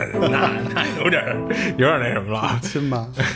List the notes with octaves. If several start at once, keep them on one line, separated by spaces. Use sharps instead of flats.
A2 G3 C4 G4
F2 E3 A3 E4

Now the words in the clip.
那那有点儿有点儿那什么了， 亲妈。